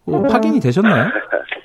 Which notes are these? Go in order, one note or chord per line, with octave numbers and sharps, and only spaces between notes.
F4
G3
C#4
A3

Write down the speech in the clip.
어, 확인이 되셨나요?